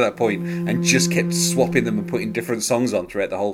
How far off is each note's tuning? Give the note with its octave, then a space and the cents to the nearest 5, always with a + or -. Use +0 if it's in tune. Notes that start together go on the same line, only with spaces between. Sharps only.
F3 -25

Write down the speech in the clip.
that point and just kept swapping them and putting different songs on throughout the whole